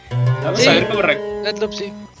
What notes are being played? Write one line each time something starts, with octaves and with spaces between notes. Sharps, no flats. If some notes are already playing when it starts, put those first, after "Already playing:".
B2
C3
C#3
D#3
A3
G#3
G#3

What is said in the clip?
Vamos Sí. a ver cómo re- Deadloop, sí.